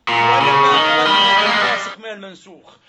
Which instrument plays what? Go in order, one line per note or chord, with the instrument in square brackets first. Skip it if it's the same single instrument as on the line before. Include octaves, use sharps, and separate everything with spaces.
[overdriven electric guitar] A#2
C#3
D#3
G3
G#3
A#3
G#3
G3